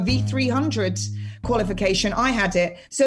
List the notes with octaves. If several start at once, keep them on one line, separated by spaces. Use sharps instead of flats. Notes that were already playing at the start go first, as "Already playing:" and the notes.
G#2
D1